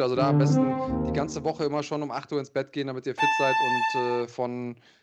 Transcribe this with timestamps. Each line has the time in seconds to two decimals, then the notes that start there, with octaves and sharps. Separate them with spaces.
0.16 D3
0.52 C4
0.86 D#2
3.18 A5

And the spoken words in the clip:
Also da am besten die ganze Woche immer schon um 8 Uhr ins Bett gehen, damit ihr fit seid und äh, von